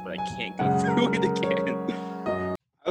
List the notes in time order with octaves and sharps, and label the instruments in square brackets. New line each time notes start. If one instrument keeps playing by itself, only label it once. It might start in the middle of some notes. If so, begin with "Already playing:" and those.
Already playing: [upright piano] F#3 G#5
G#5
F#2 C#3 G#3 F#5
A#4
A#4
C#5
F#2 F#3 D#5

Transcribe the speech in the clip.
but I can't go through it again. I